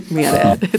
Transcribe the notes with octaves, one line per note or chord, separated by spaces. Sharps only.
F5
G3 D4 F4 D#5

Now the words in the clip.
med det.